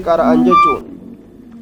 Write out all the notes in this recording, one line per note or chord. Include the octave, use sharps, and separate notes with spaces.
B3
D6